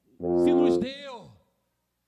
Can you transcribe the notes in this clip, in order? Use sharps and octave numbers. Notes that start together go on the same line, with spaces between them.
F2